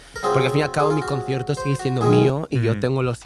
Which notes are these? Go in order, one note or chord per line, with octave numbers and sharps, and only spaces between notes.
A#4
C#3 F#3 C4 F4 G#4
G#4
F4
F#4
C5
F#4
F#2 D#3 G#3 G#4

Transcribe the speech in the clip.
Porque al fin y al cabo mi concierto sigue siendo mío y yo tengo los